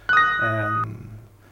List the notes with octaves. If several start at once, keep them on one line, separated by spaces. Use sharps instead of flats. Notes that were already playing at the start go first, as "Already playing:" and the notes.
D#6 F#6 A#6